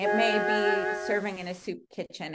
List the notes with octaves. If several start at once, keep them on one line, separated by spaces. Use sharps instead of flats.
F#4 G#4 D#5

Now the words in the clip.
It may be serving in a soup kitchen.